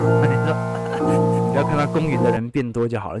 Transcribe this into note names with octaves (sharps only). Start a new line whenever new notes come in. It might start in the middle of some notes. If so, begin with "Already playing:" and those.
Already playing: A#1 A#2 F3 F6
A#1 A#2 F3 D#6
B5
A#2 F3